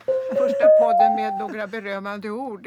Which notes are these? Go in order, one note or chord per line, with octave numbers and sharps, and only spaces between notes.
C5
C#5
D#5
F5
G5